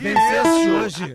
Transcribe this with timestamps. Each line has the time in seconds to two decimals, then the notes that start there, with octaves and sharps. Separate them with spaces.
0.16 A5
0.45 E4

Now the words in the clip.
Venceste hoje.